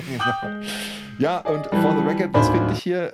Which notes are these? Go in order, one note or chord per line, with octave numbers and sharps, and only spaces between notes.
G5 D6 D#6 G6 F#7
G#3
G#4 D5 D#5
E3 F3 G3
D1 D#2 D4 C5 G#5 B5